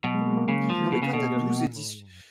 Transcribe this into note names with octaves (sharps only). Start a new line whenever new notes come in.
B2 F#3
G#3
A#3
G#3
A#3
C#3
F3
B2
C#3
B2
A#3